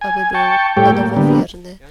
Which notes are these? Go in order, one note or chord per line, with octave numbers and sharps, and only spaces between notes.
G#5
G5 A5 C#6
A2 G3 G4 A4 C#5 G5
A#3
D3 G3 A#3 B3